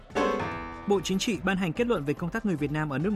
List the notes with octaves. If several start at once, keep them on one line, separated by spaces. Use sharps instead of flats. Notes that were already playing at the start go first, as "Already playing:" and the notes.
G3 G#3 B3 A4 C5 C#5
E2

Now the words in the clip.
Bộ Chính trị ban hành kết luận về công tác người Việt Nam ở nước